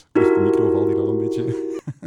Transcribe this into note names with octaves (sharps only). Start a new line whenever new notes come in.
D#4 E4 F#4 G4 A#4